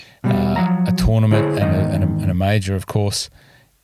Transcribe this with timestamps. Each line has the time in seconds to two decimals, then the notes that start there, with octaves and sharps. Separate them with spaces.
0.24 B2 G3
0.56 F3 F#3 A#5
1.31 D3 E4 G#4 C5 C#5
1.61 E2 G#2 D#3 D#5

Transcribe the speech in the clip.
uh, a tournament and a, and a, and a major, of course,